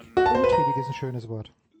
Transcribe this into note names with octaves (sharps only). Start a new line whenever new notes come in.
F#4
A5
C5
B4
A#5